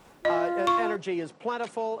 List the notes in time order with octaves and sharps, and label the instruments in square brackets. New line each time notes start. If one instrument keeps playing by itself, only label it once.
[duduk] F4 [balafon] D#5
[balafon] C#6